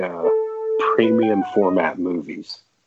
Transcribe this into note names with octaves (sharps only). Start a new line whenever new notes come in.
A4
B4
G5
F#5
D#5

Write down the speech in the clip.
uh, premium format movies.